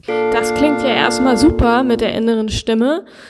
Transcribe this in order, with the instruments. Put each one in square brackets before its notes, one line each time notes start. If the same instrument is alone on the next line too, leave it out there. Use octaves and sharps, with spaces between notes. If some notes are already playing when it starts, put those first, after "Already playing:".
[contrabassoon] A#2 [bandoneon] D4 F5 [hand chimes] A4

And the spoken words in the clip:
Das klingt ja erstmal super mit der inneren Stimme,